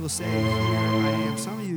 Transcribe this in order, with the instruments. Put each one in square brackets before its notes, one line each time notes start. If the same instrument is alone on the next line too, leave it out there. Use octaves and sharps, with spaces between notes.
[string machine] A2 C6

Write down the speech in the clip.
will say, Here I am. Some of you,